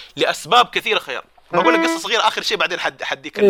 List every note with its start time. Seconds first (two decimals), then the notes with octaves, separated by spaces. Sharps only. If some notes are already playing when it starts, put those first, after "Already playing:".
1.53 F3
1.59 F#3
1.64 E4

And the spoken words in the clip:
لأسباب كثيرة خيار. بقول لك قصة صغيرة آخر شيء بعدين حد حديك إيه.